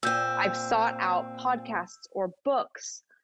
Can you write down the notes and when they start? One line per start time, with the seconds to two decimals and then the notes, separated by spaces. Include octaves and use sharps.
0.03 A#2 C4 E6 G6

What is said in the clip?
I've sought out podcasts or books